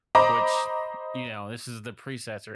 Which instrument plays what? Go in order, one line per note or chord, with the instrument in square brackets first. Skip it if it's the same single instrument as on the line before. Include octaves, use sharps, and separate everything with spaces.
[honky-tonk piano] C5 D#5 A#5 B5 D6